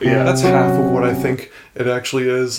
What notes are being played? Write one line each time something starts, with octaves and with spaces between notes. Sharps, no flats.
C3
F#3 C#4 F#4
C3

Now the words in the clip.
Yeah. that's half of what I think it actually is.